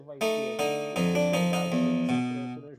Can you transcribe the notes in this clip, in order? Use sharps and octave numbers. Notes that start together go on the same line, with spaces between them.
A3 D#4
D3 D#4
F2 D#4
D4
F3 D#4
D#4
E2
B2